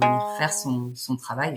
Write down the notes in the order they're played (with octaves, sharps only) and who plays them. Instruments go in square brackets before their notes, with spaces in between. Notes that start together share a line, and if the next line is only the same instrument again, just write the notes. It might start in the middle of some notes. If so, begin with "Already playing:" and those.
[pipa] G#3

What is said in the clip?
venir faire son son travail.